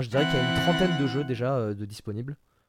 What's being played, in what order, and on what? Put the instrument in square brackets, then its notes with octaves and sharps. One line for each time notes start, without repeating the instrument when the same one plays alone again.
[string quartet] E3 C4 E4 F#5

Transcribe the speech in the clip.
Je dirais qu'il y a une trentaine de jeux déjà euh, de disponibles.